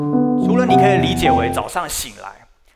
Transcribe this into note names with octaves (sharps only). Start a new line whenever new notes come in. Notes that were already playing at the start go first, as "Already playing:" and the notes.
Already playing: D3
B3
F#2
C3 F#5
E2
F1 G5